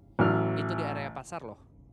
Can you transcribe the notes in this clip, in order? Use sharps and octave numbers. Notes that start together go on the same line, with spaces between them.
A1 E3 F#3 F6